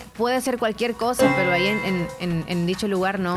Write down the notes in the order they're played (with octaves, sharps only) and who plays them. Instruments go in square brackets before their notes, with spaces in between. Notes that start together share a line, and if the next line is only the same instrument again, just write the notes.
[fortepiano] C#3 C4 [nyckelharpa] B4 C5